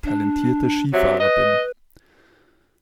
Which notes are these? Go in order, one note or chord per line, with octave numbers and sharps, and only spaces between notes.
D4
C3 F#3 E5
B4 D#5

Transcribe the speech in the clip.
talentierter Skifahrer bin.